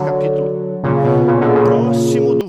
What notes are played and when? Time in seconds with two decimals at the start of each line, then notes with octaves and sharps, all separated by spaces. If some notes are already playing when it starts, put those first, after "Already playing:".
Already playing: D3 F#3
0.84 A#2 C#3
0.94 A#2
1.04 B2
1.28 A#2 C#3
1.41 B2 D3
1.55 A#2 C#3